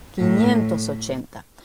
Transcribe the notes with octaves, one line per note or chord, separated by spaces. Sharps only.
A2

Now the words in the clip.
580.